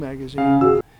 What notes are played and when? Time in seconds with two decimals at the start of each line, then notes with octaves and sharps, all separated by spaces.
0.38 C#3 C#4 F5
0.61 F#4 G#4 E6